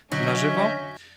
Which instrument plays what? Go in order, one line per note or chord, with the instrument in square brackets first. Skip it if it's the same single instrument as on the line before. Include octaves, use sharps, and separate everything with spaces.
[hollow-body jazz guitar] D3 [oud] F#3 [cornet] C#4 [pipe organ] D#5 E5 G6